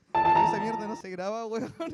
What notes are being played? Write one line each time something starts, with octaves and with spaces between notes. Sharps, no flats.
A5
A5
A#5